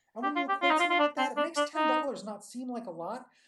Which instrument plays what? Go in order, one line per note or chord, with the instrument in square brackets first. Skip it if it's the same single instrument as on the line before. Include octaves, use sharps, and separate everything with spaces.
[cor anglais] G4
F4
G4
F4
D#4
F4
F4
D4
C4
D4
D4
D#4